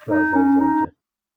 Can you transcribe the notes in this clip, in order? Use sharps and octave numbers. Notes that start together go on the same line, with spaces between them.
D#4
C#4
D#4